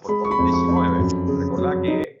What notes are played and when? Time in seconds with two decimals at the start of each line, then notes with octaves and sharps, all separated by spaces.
0.08 G#3 B5
0.25 C#6
0.31 B5
0.38 F2
0.53 C#6
0.68 F2
0.76 B5
0.99 F#2
1.28 C#3
1.58 F#3
1.88 D#4